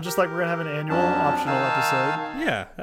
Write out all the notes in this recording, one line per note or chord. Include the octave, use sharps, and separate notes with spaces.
G4 A#4
F2 F3 F#3 C#4 D4 A5
D#3 D#4 F5 G#5 A5 E6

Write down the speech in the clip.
just like we're going to have an annual optional episode. Yeah.